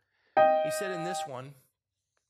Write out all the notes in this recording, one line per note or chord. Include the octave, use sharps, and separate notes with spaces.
D#5 G5